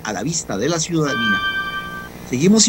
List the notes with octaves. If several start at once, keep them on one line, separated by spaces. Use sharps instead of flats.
D6 G6